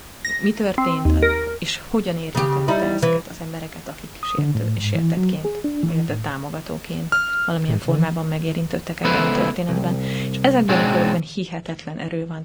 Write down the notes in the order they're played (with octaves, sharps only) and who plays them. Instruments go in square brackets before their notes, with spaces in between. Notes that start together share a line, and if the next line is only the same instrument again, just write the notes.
[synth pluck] A#6
C4
D#2
A#4
[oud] C#3 G4
G3 D#4 E4
E3
[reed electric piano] D#6
D3
A2
G#2
E3
F#3
G#4
D4
E3
A2
[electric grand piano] F6
[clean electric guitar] C#2 B3 E4 A4 B4 C5
C2
B1 F#3 G#3 C4 D4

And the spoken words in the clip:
mi történt, és hogyan érintette ezeket az embereket, akik sértő, sértetként, illetve támogatóként valamilyen uh-huh. formában megérintettek ebben a történetben. És ezekben a körökben hihetetlen erő van.